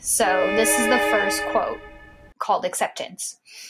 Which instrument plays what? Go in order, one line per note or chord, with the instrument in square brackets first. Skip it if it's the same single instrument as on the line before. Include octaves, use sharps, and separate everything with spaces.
[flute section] D#4 G#4 D5